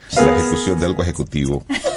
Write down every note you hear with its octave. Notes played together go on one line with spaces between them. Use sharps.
B3 G#4 A#4 B4 F5